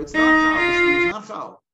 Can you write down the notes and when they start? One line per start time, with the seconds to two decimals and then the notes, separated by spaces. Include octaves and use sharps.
0.14 D#4
0.58 F4